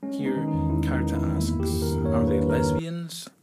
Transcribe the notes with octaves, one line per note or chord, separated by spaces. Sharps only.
G#3 C#4
B3
D#4
D#3
D#4
E2
G#3 E4
B3
D#4
D#3
E4
E2
A#3 E4
G2
G4
D#3
A#4
G2
A#3 C#5
G2
B4
D#3
A#4